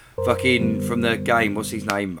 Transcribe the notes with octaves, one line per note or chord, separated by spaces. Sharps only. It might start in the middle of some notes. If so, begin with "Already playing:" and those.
F#2 A#4 C5
D3 G3 B3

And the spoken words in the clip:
fucking from the game. What's his name?